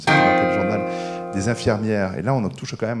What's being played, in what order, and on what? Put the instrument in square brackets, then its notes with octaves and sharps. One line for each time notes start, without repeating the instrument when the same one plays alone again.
[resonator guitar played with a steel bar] D#3 F3 C4